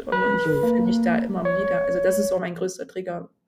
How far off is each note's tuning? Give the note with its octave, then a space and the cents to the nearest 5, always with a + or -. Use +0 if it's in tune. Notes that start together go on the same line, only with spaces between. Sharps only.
B4 -30
A#3 -20
C#5 +15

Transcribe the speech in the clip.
Und, und ich mhm. fühle mich da immer wieder, also das ist so mein größter Trigger,